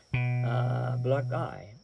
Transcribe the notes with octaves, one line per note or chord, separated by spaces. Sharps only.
B2